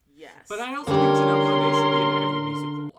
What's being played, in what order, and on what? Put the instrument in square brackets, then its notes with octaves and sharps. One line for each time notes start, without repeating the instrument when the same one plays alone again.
[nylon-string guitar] D3 C#4 [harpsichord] G3 A#3 [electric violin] A#4 C6 [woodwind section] C#5